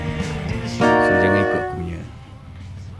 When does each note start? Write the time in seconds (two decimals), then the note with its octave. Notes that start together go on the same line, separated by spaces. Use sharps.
0.81 A#3 D#4 F#4 D5